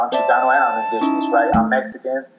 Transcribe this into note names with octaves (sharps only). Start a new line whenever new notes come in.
C5 D5 E5 A5
C#4 D#4 E4
A3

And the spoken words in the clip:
I'm Chicano and I'm indigenous, right? I'm Mexican.